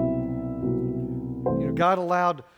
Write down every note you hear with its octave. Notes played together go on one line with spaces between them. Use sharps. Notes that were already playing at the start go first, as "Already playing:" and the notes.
Already playing: C2 B2 F#3 C4 E4 E5
C2 B2 F#3 C4 E4
C2 C3 E3 A3 C4 C5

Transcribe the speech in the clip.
You know, God allowed